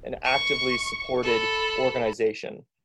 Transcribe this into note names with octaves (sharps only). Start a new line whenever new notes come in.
C#6
A4 B5